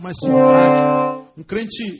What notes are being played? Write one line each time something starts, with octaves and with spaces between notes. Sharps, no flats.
D3 C4